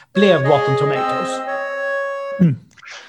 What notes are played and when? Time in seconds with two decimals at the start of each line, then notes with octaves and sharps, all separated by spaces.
0.16 C#5
0.44 G#4 D#5
0.96 C4 D#5 E6
1.47 C#5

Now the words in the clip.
blev Rotten Tomatoes. Mm.